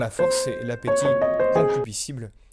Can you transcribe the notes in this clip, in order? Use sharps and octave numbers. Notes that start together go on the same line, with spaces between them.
C5
C#5
C#5
D#5
C5
G#4